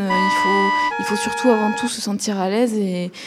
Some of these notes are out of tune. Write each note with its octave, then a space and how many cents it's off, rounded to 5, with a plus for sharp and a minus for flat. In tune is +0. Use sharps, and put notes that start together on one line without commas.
D4 +45 B5 +0
A#4 +0 G#5 +20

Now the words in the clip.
Euh, Il faut, il faut surtout avant tout se sentir à l'aise et,